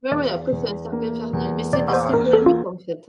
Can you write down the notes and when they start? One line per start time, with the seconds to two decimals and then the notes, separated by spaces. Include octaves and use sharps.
0.11 E2 D5
0.52 E2
0.92 A#3
1.33 E2
1.73 E2 D5
1.93 C5
2.13 A#3 A#4
2.33 A4
2.46 F4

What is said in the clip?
Ouais, ouais, après, c'est un cercle infernal. Mais c'est Ah. lutte, en fait.